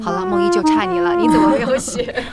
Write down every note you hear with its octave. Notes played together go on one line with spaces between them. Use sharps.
G4
F#4
F4
D#4
F#4
F4
D#4